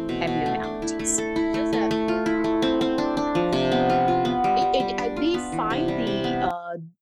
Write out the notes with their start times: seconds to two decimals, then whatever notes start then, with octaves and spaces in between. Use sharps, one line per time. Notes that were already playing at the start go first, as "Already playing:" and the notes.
Already playing: E3 A3 C4
0.09 B2
0.27 B2
0.46 A3
0.63 D4
0.82 E4
0.99 A3
1.18 A4
1.36 E4
1.54 A3
1.73 A3
1.91 A3
2.08 F4
2.26 E4
2.44 A3
2.62 C4
2.81 C4
2.98 D4
3.17 D4
3.35 F3
3.53 C3
3.71 B3
3.90 F4
4.08 F4
4.25 B3
4.44 G3
4.62 G3
4.80 G3
4.98 D4
5.16 F4
5.34 B3
5.52 E3
5.70 C3
5.88 G3
6.07 C3
6.24 B3